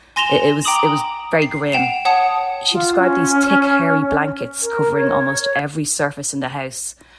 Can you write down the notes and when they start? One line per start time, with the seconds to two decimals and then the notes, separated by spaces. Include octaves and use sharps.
0.16 G#5 C6 A#6 E7 F7 G7
0.65 G5 A#5 D6 D#6 F#7
1.42 C7
1.72 F#5 G5 E7 F7
2.05 C#5 F#5 A5 D#6 C#7
2.72 F4
2.98 C#4
4.63 A#4
4.96 C#5
5.45 C#5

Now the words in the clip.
it, it was it was very grim she described these thick, hairy blankets covering almost every surface in the house,